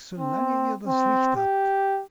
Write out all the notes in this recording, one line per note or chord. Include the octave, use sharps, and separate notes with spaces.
C4
C4
G4